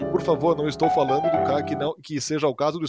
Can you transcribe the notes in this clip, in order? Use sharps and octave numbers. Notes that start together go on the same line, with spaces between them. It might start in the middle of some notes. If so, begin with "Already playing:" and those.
Already playing: D2 C#3 E3 G3 D5
F#5
G5
E5
G2 E3 G3 F#5